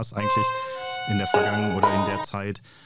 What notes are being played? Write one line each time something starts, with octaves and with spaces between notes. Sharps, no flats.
C5
F#5
G#3
D#4 B5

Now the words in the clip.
es eigentlich in der Vergangenheit oder in der Zeit